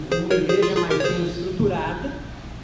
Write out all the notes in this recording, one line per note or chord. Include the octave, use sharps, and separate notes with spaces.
G#4 C5
A#4 C#5
G#4 C5
F4 G#4
F4 G#4
G4 A#4
C#5
G#4 C5